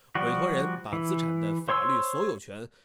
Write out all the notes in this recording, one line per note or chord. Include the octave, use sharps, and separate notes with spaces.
F3 G3 F#4
E3
C5 C#5 C6 E6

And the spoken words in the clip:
委托人把资产的法律所有权